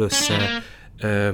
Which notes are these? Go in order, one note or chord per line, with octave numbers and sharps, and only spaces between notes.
C#4
D4
E3
A#3